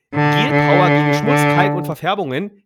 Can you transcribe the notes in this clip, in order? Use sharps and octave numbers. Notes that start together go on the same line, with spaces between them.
D3
D3
D3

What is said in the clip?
Gel Power gegen Schmutz, Kalk und Verfärbungen.